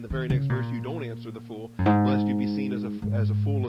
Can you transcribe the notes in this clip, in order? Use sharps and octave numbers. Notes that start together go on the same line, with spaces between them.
D#3
C#3
A#2
F#2
G#2
G#2